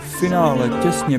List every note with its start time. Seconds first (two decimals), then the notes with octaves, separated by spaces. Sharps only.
0.13 A#3 C#4 D#4 C6 A6
0.72 G4 C5 D6 E6